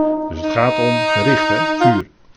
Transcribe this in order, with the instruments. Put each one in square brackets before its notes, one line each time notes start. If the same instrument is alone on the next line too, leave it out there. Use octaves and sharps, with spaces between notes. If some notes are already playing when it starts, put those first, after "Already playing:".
Already playing: [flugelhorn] D#4
[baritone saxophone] D#4
F4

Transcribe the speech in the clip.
Dus het gaat om gericht, hè, vuur.